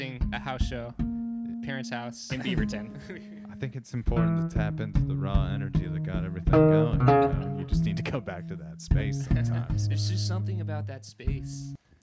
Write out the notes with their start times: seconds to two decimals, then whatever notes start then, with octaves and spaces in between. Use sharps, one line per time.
0.21 G#3
0.61 A#3
0.99 A#3
2.57 G#3
4.07 F#3
4.16 E3
4.56 D#3
4.95 C#3
5.34 C#3
5.75 D#3
6.14 E3
6.47 C#3
6.53 D#3
6.93 C#3
7.00 B2
7.08 C#3
7.32 C#3
7.72 E3
8.91 C#3
9.31 A#2
9.70 G#2
11.27 C#3